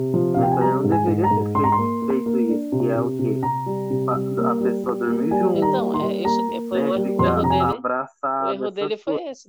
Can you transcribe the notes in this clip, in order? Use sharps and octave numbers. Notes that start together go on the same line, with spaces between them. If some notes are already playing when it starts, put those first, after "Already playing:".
Already playing: C3
F3
C3 F5
G5
G#5
G3 A#5
G#2
G#5
G#2
A#5
G#2
G#2 C6
A#5
C6
A#3
A#3
A#3
D4
C3
C3
C3
C3 A#5
G3
C3
G3
A#3
G3
G3
A#3
G3 G#5
G3
A#5
A#3
C6
G3
A#3 A#5
A#3
A#3
G3
F2 C6
C3 A#5
G#5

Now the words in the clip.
né, então ele não deveria ter feito, feito isso, que é o quê? a pessoa dormir junto. Então, é isso foi né, o, o, erro dele. Abraçado, o erro dele foi esse.